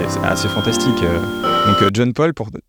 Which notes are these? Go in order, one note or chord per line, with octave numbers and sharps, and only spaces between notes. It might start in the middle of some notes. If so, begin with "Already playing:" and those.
Already playing: G2 E3 G3 C4
F6
G3 A#3 D4 F4
F3 C4 G4 A#4 D5 E6
E6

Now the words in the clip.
assez fantastique. euh. Donc, John Paul, pour